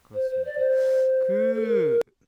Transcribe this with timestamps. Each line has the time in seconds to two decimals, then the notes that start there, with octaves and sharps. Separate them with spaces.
0.14 C5
0.30 C5
0.44 D5
0.58 C5
1.54 A4
1.61 A#4